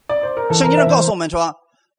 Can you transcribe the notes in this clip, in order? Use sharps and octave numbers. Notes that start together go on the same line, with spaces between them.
D5
C5
A#4
E3 A4
C4 A#4
E5
E3 C5